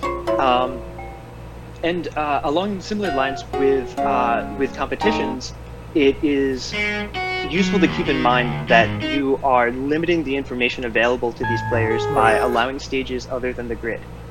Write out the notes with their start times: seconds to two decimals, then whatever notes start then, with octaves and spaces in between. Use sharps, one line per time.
0.03 C#4 F4 G#4 C5 C#5
0.27 E4 F4 C#5 C6
0.99 G5
3.04 F#4 F5
3.53 F#4 G#4
3.97 G#3 C#4 F5
5.01 A3 D#4 C#5 G5 G#5 A#5
6.73 G#3
7.15 F#4
7.57 F#3
7.86 D#2
8.06 D#3
8.31 D2
8.69 F3
8.81 G#2
9.01 D#4
11.43 A2 A5 G#6
11.71 G#2
11.90 G#4